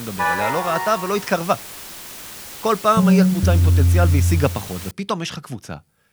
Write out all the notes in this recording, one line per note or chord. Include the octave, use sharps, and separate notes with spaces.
B4 D5 G#5 B5
A#4 F5
F#4
A#5
F#3
F2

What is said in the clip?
מדבר עליה, לא ראתה ולא התקרבה. כל פעם היא הקבוצה עם פוטנציאל והשיגה פחות, ופתאום יש לך קבוצה